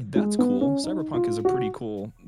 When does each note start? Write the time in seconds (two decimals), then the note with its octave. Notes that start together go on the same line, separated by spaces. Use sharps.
0.16 G#3
0.39 B3
0.61 C#4
0.84 D#4
1.14 F4
1.45 F#4